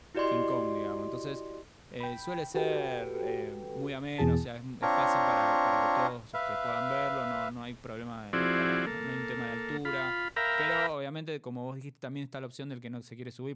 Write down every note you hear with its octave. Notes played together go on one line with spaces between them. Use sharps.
E4 F#4 G4 D5 D#5 C6
G5 B5
F#4 G4 A4 B4 G5
E2 B2 E3 G#4 A5
C4 D4 F4 C#5 A#5
B4 E5 F5
F3 C4 E4 F#4 G#4 D5
A#3 A4
F4 B5
A#4 E5 F5 G5 A#5 B5